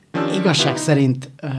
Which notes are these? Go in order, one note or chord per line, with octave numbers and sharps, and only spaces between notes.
D#3 F3 C#4 D4 G4 E6
B3 E4 F4 G4 B4
D#4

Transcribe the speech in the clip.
igazság szerint